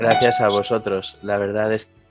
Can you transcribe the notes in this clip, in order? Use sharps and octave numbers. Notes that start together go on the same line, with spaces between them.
F#5